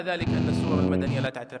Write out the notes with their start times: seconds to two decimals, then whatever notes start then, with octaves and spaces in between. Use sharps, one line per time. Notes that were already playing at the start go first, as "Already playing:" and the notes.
0.21 A#2
0.26 E2 G2 B2
0.67 F#2
1.06 A#2 C#3